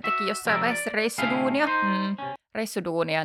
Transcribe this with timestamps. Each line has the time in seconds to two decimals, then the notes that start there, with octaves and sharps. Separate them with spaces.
0.04 F#4 E5
0.45 F2 C3 A#4 D5 E5
0.70 D5
1.18 D2 A2 C3 E4 G#4 F5
1.63 D#4 C5
2.19 C3 C#4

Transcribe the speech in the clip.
teki jossain vaiheessa reissuduunia, Mm. Reissuduunia